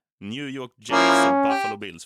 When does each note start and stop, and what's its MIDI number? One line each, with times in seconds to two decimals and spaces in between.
0.92 1.28 53
0.92 1.28 58
0.92 1.54 61
0.92 1.28 64
1.49 1.70 67